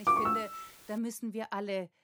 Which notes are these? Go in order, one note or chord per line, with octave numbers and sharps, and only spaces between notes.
D6
C#6
E6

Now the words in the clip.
Ich finde, da müssen wir alle